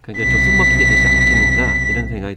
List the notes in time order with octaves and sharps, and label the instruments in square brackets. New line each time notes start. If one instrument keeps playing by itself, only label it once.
[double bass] B1 C3 [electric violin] B6